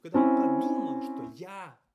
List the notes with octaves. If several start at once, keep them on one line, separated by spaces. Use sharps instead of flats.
C4 C#4 E4